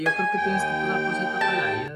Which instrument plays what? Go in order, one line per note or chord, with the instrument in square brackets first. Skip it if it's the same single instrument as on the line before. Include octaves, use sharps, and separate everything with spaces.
[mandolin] G#5
[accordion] D#2 G5
[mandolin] A5